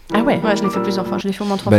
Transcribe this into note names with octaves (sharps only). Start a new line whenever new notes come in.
E3 G3 A#3
E3 G3 A#3
D6
A#2 G3 A#3 D4 E6
A#2 G3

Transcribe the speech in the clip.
Ah ouais Ouais, je l'ai fait plusieurs fois, je l'ai fait au moins trois Bah,